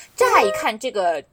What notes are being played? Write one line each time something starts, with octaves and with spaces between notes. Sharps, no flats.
G4
A#4
C5
D#5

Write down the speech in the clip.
乍一看，这个。